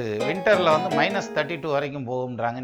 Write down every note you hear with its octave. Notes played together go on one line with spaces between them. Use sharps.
G#3 C4 B4 C5 D#5 G5
C#4
G2 A3 F#4 C#5 G5
F2 C3 B4 F#5
A#3 D#4 E5 F#5
A#3 G#4